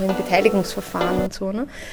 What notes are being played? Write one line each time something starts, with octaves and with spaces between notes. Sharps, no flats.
B3 D4
E3 B3 F#4 A4
F#2 E3 B3 D4 F#4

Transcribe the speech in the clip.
in Beteiligungsverfahren und so, ne?